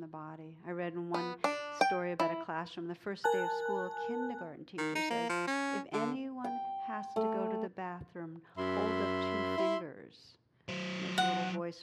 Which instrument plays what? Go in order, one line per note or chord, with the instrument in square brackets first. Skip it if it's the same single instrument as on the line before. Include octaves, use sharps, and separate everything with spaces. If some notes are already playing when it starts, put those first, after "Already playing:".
[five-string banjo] B3
D4
G5
E4
[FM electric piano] A#4 G#5 A5 F#6
[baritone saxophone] D#3
D#4
A#3
F3
C#4
D3
[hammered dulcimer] G5
A3
[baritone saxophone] F#2 [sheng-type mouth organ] E5 B5 C6
[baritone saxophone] E4
[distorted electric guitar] F#3 C5
[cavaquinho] F#5